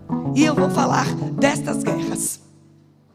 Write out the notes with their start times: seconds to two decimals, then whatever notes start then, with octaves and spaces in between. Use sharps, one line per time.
0.09 E3 B3
0.25 C#3
0.41 E3 B3
0.57 C#3 F#3 F#4
0.74 E3 B3
0.90 C#3
1.06 E3 B3
1.22 D3
1.38 A3 C#4
1.55 D3
1.70 A3 C#4
1.86 D3 E3 E4
2.03 A3 C#4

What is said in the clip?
E eu vou falar destas guerras.